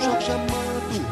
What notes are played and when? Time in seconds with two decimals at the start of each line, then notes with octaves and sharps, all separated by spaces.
0.01 C4
0.11 F4
0.21 D#5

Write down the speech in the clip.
Jorge Amado